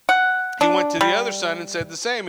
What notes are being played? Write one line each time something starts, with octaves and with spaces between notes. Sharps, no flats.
F#5
D4
G3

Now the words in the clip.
he went to the other son and said the same.